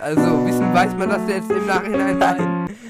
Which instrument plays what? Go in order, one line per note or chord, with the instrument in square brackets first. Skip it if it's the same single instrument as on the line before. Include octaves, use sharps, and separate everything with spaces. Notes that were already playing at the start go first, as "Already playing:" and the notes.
[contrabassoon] B2 [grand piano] D4
[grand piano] F#3
A3
G#4
C#4
F3